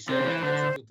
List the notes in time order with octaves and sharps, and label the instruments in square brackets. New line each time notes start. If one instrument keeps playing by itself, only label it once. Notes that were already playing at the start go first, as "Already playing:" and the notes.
[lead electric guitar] C3 [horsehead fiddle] C5
[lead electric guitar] D3
E3
[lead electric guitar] D3 [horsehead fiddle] C5